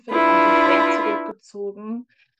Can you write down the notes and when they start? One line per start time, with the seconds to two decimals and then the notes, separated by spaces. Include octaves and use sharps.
0.10 D4 E4 F4 B4